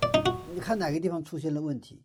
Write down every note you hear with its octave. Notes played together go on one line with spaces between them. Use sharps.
D5
D#4
F#4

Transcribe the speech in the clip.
你看哪个地方出现了问题？